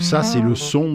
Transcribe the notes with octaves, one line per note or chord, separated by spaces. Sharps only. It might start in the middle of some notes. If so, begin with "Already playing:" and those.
Already playing: F3
A3
A#3
A3
C3
D3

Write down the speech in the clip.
ça, c'est le son